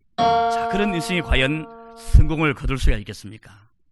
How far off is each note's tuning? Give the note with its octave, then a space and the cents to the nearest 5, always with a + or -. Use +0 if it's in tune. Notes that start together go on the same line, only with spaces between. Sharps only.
A#3 -30 F5 +0 C#6 +0